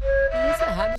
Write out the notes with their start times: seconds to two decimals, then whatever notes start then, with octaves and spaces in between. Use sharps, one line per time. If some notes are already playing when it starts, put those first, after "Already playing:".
0.03 C#5
0.31 E5
0.59 E5
0.77 E5